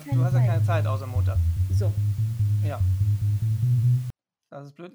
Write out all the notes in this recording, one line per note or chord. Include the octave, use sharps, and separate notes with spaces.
B2
B2
A2
G#2
F#2
E2
F#2
F#2
G#2
G#2
A2
G#2
F#2
G#2
G#2
A2
B2
A2
B2